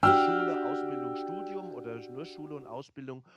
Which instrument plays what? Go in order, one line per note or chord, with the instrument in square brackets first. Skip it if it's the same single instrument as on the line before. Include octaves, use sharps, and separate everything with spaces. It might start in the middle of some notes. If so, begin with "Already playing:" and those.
[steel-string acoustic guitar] D4 F#4 G4 [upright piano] G5 E6 F6